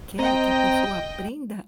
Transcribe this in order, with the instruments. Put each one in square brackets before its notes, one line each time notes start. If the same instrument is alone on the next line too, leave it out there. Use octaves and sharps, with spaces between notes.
[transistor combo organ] C4 A#5 [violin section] D#5 G5